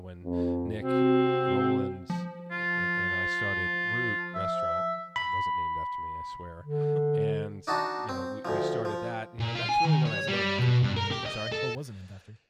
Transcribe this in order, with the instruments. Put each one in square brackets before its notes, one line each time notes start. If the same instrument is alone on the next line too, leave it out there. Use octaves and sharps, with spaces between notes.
[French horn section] F2
[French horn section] C3 F#4 [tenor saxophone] C4
[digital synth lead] F3
[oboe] F4
E5
[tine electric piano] B5
[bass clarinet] D3
[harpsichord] D4 D#4 F#4 A5
C4
D2 F3
F3
[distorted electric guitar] A#2
F4
G#5
D#3
C#5
G3
B2
G2
A#4
G4
D#5
A4